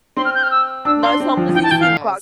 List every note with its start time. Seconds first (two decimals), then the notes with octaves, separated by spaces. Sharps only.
0.17 C4 C6
0.25 F6
0.35 G6
0.43 F6
0.51 E6
0.85 D4 E6
1.02 D4 C6
1.20 C4
1.37 F3
1.49 F3
1.54 E3 G5
1.63 A5
1.71 E3 G5
1.80 F5